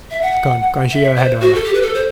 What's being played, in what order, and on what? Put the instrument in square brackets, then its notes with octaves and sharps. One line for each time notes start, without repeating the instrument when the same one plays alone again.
[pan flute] E5
F#5
E5
C5
F#4
A4
G4
B4
A4
C5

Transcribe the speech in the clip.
ska han kanske göra det då eller